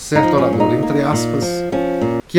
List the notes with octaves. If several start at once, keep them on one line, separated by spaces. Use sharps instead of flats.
D#4
F3
C#4
A#2
D#4
A#3
A#2
F3
F3 C#4
A#2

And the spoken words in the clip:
certo orador, entre aspas, que